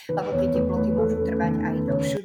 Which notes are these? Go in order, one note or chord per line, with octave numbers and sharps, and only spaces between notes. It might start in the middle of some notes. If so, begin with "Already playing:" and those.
D#3 B4
E2 C#5
A3 B4
A3 B4
A3 A4
C#4
D#3
C#4
C#3 C#5